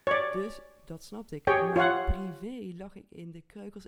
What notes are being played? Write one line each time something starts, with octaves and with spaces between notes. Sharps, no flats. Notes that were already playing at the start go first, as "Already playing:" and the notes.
C#5 D5
G4 G#4 C#5 G5
F4 C#5 F5 F#5